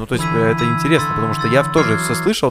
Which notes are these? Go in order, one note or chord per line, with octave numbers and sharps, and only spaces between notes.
F3
D3 E3 B5 E6 G#6 B6 D#7
B5 E6 G#6 B6 D#7
D3 E3 C6 E6 A6
C6 E6 A6
E3 F#3 D6 F6 G#6 C7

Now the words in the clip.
Ну то есть э, это интересно, потому что я тоже все слышал.